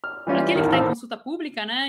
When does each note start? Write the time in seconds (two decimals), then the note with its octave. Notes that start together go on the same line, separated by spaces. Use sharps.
0.04 F6
0.27 E3 G3 C#4 F4
0.55 A1 E2 D#3
0.73 A2 C5 F5 E6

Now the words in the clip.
aquele que está em consulta pública, né?